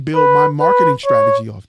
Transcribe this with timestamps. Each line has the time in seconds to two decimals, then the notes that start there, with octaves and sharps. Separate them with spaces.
0.15 B4
0.61 B4
1.06 C#5